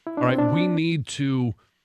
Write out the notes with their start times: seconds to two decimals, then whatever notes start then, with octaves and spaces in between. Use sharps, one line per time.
0.07 E4
0.17 D4
0.29 C4
0.38 D4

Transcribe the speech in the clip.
all right, we need to